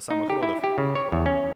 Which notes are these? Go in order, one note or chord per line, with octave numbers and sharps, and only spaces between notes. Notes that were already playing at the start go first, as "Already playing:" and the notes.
D#4
G4
E4
G4
C#3
C#5
E2
C#4